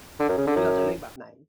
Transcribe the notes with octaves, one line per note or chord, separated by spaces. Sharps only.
D3
F#2
C#3
D3
F#2